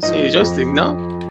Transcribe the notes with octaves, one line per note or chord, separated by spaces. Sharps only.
G#2 F3 D#5
F2 F3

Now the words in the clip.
Sí, joystick, ¿no?